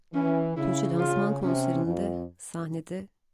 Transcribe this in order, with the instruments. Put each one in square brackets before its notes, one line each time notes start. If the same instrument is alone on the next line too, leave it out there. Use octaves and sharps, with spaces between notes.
[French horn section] E3 [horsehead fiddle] C#4
[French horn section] C#3 [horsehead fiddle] E4
[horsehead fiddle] F4
[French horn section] C3 [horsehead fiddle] C#4
[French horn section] F2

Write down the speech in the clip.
Tuğçe lansman konserinde sahnede